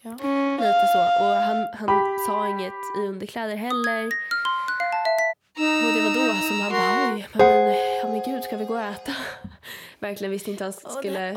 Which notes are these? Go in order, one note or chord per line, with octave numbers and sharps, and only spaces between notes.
C#4
F5
G4 B5
D#6
G#6
A#6
F6
C6
F#6
F5
A5
E5
B6
D#4 A#5 E6
F#4 A#4 C6
G#4 C5 F#5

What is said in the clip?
Ja. lite så. Och han, han sa inget i underkläder heller. Och det var då som han bara oj, men, men, ja, men gud ska vi gå och äta? Verkligen visste inte han Och, skulle...